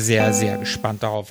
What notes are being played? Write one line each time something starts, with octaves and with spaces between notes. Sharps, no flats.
G#3 B3 B4 G5 D7 E7